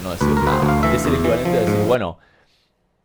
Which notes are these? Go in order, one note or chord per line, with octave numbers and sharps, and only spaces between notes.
D2 B4
A#4
D2 B4
C5
D2
F5
E3 E5
E2
E3
F3
G#2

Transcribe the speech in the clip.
no decir nada. Es el equivalente a decir, bueno,